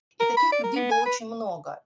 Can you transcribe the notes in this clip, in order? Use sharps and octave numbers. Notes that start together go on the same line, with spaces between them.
A#4
B5
D5
A#4
B3
G#5
B4